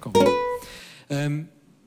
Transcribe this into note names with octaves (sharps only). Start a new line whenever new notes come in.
A#4
C#4
B4